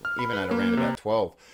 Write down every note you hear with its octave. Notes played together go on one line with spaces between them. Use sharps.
F6
B5
B4
A#3
C3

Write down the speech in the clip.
even at around about twelve,